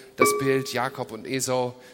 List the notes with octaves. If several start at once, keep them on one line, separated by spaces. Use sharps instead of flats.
G#4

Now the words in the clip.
das Bild Jakob und Esau